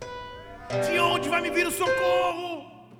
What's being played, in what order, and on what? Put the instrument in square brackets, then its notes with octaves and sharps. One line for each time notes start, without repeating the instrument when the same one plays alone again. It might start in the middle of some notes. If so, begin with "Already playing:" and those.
[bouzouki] B4
B2 G3
F4 C5